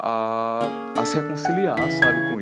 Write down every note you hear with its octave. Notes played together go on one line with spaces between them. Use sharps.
A#3 C#4 G#4
D4 A4 B5
F#5
C#3 E3 B6
G#6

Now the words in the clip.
a, a se reconciliar, sabe, com